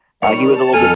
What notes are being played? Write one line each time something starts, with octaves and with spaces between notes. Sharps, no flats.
D#3 G3 C#5
G4
A5
F2 A4 G#5 F6